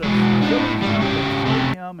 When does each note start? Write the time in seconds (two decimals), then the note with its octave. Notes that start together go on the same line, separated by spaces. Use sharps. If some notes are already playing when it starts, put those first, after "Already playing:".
0.04 B2 G#3
0.42 D4 D#4
0.57 A2
0.82 G#2 G3
1.00 C#3 G4
1.45 C3 A3